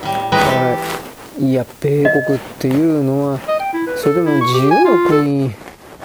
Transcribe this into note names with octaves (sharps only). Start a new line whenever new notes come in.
A2 G3
E3 G3 G#3 B4 A#5
G4 A4
D#5
D#5
G5
E4
B4
A4
E4
C#6
G4
G#5
F4
A4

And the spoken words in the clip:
だからいや米国っていうのはそれでも自由の国